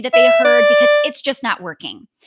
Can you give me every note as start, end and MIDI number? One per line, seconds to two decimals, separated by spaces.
0.13 0.43 76
0.45 1.07 74